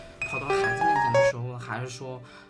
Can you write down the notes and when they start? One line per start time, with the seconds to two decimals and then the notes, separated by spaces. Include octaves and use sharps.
0.22 D#7
0.50 G4
0.64 G#6
0.81 G#5
0.96 A#5
1.14 C#5